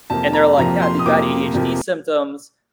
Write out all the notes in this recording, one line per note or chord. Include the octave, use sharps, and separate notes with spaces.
F2 C3 F3 A#3 A5
A#5
F2 C3 F3 A#3 A#5
C6
D#6
F2 C3 F3 A#3 D6
F2 C3 F3 A#3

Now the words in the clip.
and they're like, yeah, these bad ADHD symptoms